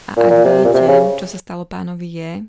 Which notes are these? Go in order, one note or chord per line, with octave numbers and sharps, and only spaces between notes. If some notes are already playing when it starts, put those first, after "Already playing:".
A#2
A#2
C3
A#2
C3
C#3